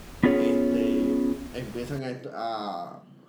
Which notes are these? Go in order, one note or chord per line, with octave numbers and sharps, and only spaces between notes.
B3 C#4 F4 G#4 C#5